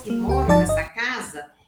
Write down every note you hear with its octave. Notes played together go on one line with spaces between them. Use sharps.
A#3
D2 G4 G5
G1 F3 D#4 D5 A5 A6
G1 D#5